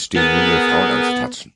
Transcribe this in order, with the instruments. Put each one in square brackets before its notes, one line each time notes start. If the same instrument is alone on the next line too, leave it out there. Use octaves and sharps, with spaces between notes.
[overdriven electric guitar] B3 [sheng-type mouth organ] G#4 A#4 F#5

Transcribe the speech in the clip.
stehen, junge Frauen anzutatschen.